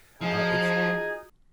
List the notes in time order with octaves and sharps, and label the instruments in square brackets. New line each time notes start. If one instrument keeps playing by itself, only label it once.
[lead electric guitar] F3 [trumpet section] D#4 G#4 [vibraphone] F4 F#4